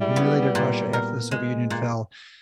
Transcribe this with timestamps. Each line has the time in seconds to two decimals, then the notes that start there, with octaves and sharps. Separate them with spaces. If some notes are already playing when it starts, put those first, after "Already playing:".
Already playing: G3 G#3 E4
0.16 B3
0.55 A#2
0.93 A#4
1.31 G#3
1.70 A#2